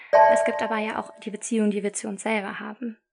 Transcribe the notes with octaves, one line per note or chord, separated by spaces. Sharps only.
D5 E5 G5 A5 C6